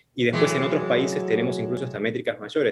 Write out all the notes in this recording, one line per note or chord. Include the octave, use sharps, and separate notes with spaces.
A2 E3 F#3 G#3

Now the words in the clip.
Y después en otros países tenemos incluso estas métricas mayores.